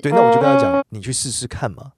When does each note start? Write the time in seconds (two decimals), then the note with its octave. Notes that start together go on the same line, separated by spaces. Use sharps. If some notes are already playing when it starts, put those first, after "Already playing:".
0.12 A#3
0.43 C#4